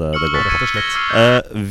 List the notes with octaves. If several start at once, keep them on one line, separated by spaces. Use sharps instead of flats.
C#6 E6 F6 C#7 F#7
C#6 F#6 A6 B6
E6 G#6 C#7 D#7
E6 G#6 A#6 G7
D6 E6 F6 G#6 C7 D#7
D6 G6